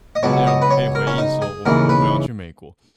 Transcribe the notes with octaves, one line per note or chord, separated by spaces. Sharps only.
D#5
C#2 B2 F#3 C#5
D#5
B4
C#5
A#4
C#4
D#4
G#4
D#2 C#3 E3 A#4
B4